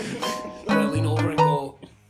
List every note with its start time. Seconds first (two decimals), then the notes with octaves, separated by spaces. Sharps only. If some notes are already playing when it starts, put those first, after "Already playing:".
0.22 B2 C6
0.69 G#3 A3 C#4 B4
0.95 A2
1.16 F3 D4
1.38 D#3 B4 A5 A#5